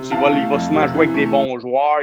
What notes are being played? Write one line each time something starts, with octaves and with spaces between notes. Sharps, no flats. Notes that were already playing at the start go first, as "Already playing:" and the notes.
Already playing: C3
E3 F5 A5
A3
F2
C3
E3
A3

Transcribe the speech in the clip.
Tu vas, il va souvent jouer avec des bons joueurs.